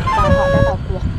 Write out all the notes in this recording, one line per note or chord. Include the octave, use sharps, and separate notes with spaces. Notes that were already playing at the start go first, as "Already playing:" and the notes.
C6
A5
D#6
D5
C#5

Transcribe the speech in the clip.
và họ đã vào cuộc